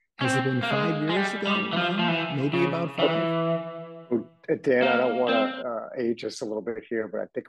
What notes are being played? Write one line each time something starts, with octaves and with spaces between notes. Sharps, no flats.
C#4
C4
A#3
G#3
G#3
G3
G3
E3
F3
F3
E3
C#3
E3
A#3
C4